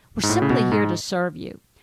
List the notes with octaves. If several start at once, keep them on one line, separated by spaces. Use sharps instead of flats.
G#2
A2
C#3
B2
G#2